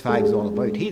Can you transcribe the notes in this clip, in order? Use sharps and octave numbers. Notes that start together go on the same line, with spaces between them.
G#3 A4
G4
G#3 G#4
G#3
G#3
G#3